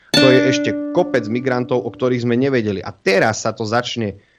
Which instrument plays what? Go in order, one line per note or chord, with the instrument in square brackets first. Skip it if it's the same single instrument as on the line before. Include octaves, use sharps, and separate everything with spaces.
[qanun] D4 A5